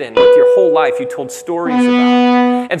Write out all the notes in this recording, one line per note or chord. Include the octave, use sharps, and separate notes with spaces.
B4
B3